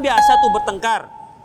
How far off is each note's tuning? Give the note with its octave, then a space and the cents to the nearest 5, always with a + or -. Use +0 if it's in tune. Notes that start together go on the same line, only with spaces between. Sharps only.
G#5 +10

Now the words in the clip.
biasa tuh bertengkar